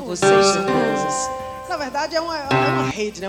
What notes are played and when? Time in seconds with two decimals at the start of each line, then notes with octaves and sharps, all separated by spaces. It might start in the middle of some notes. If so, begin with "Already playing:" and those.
0.22 G3
0.68 C4
2.51 C3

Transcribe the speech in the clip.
Vocês são boas. Na verdade, é uma, é uma rede, né?